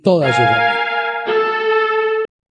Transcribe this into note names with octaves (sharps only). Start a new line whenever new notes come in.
A#4 F5 G#5
A4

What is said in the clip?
toda su familia.